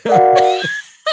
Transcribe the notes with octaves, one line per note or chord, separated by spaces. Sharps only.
F#4 A#4 D5 F5 F#5